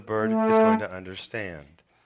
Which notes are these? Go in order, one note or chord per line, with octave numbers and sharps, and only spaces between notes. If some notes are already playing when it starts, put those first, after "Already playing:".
A3